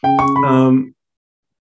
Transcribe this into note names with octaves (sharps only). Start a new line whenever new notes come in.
C#3 G5
C#3 C#6
C#3 B5